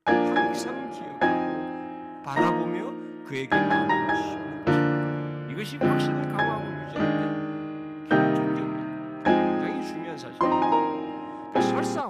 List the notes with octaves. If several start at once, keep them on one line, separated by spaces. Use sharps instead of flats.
F3 A#3 D4 G#5 G#6
G#5 G#6
F3 C4 D#4 G#5 G#6
F3 A#3 D#4 A#5 A#6
D#3 G3 D4 G#5 G#6
G#5 G#6
A#5 A#6
G#5 G#6
D3 F3 A#3 D4
D3 F3 G#3 C4
G#5 G#6
D#3 G#3 D4
C3 D#3 G3 A#3 D#4 G5 G6
F3 G#3 C4 D#4 G#5 G#6
F3 C4 D#4 C6
A#5
G#5
A#4 A#5
A#2 G3 C4 G#4 G#5